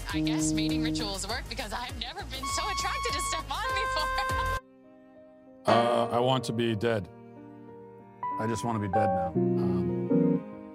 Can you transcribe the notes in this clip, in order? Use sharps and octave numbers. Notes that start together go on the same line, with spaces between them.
D#3
C#6
C5
G#3 A#3 F#4
B5
C#5 G5
B2 F#3 C4 F4
E3 F#3 B3 C#4 A#4